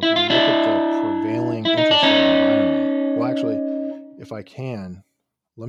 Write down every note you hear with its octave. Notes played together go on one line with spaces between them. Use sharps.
E4
F4
D4 E4
E4
D#4
D4
C#4 D#4